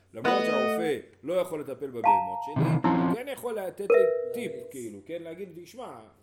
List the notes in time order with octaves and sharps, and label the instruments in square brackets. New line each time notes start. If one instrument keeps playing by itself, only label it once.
[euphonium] A3 [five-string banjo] B3 B4 [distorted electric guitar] D#5 [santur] F#5
[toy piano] F5 A5 A#5
[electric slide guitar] C3 D#3 E3
[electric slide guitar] F3 C4 C#4 [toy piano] D#4 E4 E6
[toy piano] A#4 B4 E5